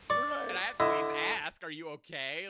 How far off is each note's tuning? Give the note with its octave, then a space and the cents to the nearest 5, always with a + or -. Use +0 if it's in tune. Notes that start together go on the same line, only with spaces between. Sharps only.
D5 +0 C#6 +0
D3 +0 E4 +15 D#5 +5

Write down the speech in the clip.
Right. And i have to at least ask are you okay?